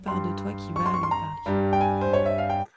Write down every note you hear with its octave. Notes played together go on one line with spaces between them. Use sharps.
G2 G3 C6
C#6
C6
C#6
C6
A#5
G2 G3
G5
G#5
C5
C#5
E5
F5
G5